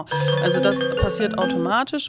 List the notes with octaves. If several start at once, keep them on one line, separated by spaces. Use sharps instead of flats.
D3 B4
C5
B4
F3 C5
B4
C4 C5
B4
C5
F3 B4
F3 A4
A3
C4 B4